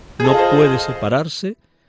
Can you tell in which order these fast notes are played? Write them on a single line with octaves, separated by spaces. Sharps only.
G#4 A4 D#5 F4 C5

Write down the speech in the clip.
no puede separarse